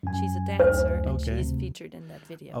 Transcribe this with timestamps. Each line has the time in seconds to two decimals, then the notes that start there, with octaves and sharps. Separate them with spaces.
0.03 F#2 G#5
0.60 D2 C5
1.41 C3